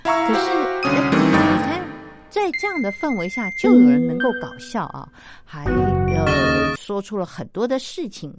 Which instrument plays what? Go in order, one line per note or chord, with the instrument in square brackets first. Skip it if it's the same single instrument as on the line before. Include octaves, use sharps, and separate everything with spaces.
[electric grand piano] E4 E5 F5 A#5 C#6 E6
F#4 G4 C5 F5 F#5
C2 D3 C#4 D#6 D#7
D#3 E3 G3 A3 C4
G1 G2 A3 D#4 G5 A6
[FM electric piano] C7
B3
G6
[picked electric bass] G#1 B3 [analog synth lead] F#4
[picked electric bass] F#1
[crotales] D7
[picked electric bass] D#2 C#3 [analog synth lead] D#5 [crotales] C#6 F6 A6